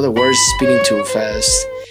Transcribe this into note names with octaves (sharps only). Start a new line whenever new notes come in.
B5
C#5
C5